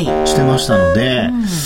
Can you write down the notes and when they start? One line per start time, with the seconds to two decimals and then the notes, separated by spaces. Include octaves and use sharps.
0.05 D#2
0.71 C#5